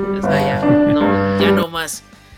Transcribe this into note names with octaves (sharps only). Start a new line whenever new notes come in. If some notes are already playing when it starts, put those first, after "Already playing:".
Already playing: G3
G1
D4
G2
G3